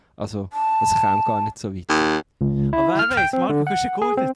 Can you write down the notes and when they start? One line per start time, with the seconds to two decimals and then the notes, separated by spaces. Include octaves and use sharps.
0.53 A5
1.89 D#2
2.41 C#2
2.73 E4
2.99 F6
3.17 G5
3.33 C4
3.49 D3
3.67 F#5
4.02 G#4
4.17 C4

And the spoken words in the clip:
also, es käme gar nicht so weit. aber wer weiß, Marco, du bist ja gut nicht.